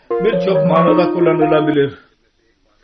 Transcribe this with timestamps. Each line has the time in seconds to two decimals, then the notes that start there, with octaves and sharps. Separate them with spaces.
0.10 F4 A#4
0.33 F3 C#5
0.55 D#3 C#5
0.65 F3
0.76 F3 C#6
0.88 D#4
0.98 F4
1.20 F4
1.42 F5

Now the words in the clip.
birçok manada kullanılabilir.